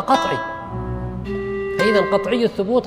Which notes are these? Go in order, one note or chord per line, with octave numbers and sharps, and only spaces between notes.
E4
B1 A#2 F#3
G#3 G4
C5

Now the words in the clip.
قطعي. فاذا قطعي الثبوت